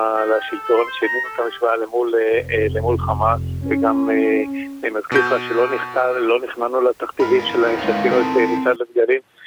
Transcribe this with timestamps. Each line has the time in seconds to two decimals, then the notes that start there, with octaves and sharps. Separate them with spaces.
0.17 D#4
0.34 G5
0.49 A4
0.63 A4
0.77 C6
0.88 C5
1.03 A#5
1.24 A4
1.40 G4
2.34 F1
3.67 C#4
5.12 B2 G6
7.20 G#3 D#4 B5 F6
7.39 E3 A#3
7.58 D#3 B3
7.79 G#3 A3 C#5 F5
8.11 E3 C4 A4 A#4